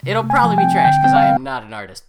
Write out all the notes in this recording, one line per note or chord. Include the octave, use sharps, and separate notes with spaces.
C3
A3
G#5
F3
G5
C4
G#5
D3 G5
C4 G5
F5